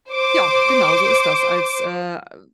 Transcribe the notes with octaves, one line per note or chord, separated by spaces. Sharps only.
C5 D6